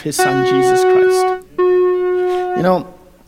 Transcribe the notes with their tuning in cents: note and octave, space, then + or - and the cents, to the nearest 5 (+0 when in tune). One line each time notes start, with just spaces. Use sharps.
F#4 +0
F#4 -35